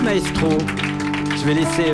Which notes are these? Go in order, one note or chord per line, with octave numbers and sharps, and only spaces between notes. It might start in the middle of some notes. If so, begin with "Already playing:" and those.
Already playing: D3 F#3
D3
G2
G2
D3
D3
D3
D3
E4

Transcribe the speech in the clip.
maestro. Je vais laisser